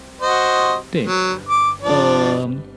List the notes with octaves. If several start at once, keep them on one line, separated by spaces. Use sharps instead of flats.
F#4 C5 D#5
F#3
D6
F3 D4 D5